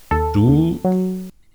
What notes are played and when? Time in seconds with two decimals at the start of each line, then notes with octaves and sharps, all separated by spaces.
0.11 D#2 A4
0.48 D#2
0.84 F#3